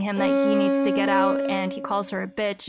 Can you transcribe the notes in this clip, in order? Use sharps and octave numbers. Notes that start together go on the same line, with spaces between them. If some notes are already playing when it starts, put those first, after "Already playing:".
C#4
C#4